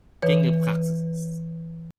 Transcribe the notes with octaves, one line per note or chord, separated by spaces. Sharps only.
E3 B4 C#5